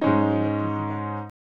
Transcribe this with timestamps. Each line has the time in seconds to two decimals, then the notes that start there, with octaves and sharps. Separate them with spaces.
0.01 G#2 G#3 C#4 D#4